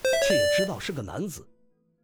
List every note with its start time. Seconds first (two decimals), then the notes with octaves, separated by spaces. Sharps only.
0.05 C5
0.13 E5
0.22 C#5
0.30 D5